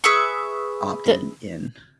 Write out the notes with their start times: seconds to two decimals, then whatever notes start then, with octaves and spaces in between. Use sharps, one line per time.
0.04 G#4 B4 E5 C#6